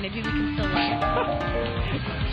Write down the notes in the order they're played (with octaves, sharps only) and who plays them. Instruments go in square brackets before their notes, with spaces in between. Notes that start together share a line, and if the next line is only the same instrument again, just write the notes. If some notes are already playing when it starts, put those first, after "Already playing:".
[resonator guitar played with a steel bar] D4
D4
[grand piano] F5 G#5
F5
[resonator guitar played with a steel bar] A#2 [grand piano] D#5 G5
[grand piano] D5 F5
[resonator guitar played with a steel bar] F3
[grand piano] A#4 D5